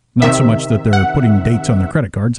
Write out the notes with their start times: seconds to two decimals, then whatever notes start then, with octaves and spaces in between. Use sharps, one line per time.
0.22 C3 D#3 E5
0.93 F#5